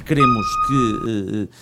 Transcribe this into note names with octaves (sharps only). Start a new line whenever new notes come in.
D#6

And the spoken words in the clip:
queremos que